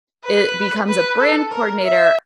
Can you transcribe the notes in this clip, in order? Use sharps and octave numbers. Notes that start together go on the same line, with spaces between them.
B4
B4
A4
A#4
E5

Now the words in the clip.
it becomes a brand coordinator.